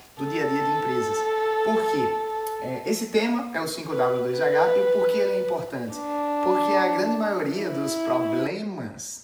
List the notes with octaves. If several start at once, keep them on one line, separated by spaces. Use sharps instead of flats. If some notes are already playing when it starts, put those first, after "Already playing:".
A4
B4
B4
D4
E4